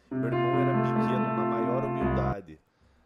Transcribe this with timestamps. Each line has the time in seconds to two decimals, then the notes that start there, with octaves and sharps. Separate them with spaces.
0.11 C3
0.32 F4
0.53 C3
0.74 A3
0.96 A3
1.16 A3
1.37 F4
1.59 C3
1.79 F4
2.01 C2